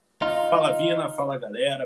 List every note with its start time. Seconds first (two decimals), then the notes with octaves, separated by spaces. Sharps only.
0.22 D#4 F4